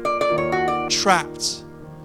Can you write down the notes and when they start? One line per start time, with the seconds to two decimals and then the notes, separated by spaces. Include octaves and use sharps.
0.05 D5
0.21 D5
0.38 C#5
0.52 F#4
0.68 D5